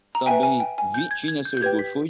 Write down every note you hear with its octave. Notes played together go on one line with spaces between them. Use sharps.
A#5
B4 E5 G5 G#5
G#5
G5
G#5
G6
G#6
G#6
G6
G6
G4 B4 G5 G#6
B6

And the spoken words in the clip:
também vi, tinha seus gols, foi